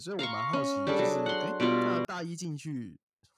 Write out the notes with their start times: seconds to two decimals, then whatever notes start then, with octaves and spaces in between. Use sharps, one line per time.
0.19 F5 A#5 C6 C#6
0.53 C#4
0.87 G3 D4 G#4 A4
0.99 F#3
1.26 F#5 C6
1.60 B2 G3 B3 F4